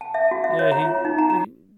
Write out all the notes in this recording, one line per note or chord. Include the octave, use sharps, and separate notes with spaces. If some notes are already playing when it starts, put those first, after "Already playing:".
A5
E5
F#4
E5
C#5
A#5
F4
D#4
A#5
A#5